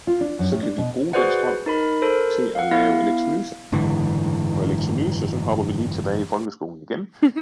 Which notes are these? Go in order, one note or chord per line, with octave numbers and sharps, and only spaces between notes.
F4
D4
F#2
A2
D4
B2
F#4 G#4 B4 C5 D5 F#5
D#4 A#4 B5
A4 A#4 C5
F5 F#5
B3 E4 F5
F#1 G#2 D3 E3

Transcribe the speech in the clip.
så kan vi bruge den strøm til at lave elektrolyse. Og elektrolyse, så hopper vi lige tilbage i folkeskolen igen,